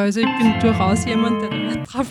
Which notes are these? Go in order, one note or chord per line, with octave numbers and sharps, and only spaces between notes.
C4 A5
F2 G#2 E3 A3 F4
G#3 A4
C#3 A#3 D4 D#4